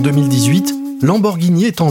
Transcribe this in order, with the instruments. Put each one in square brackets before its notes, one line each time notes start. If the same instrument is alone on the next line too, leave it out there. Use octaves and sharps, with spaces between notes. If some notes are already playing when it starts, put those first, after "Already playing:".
Already playing: [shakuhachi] C#4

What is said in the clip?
2018, Lamborghini est en